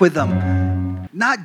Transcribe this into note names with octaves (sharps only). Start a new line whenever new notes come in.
G#2
F#3
F#2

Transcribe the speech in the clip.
with him. Not